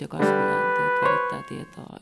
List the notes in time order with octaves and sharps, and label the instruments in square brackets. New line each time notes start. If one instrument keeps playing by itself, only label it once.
[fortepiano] D3 G3 [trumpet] B4
[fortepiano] C5 C#5